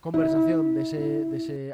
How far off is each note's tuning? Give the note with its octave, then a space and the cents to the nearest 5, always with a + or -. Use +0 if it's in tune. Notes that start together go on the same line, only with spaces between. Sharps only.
E4 -35
E4 -5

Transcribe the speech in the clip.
conversación de ese, de ese